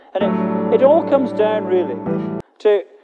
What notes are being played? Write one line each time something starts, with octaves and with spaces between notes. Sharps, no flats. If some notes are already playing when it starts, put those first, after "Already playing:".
A2 F#3 G3 A3 D4
A2 E3 F#3 G3 A3 E4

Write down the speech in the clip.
And it, it all comes down really to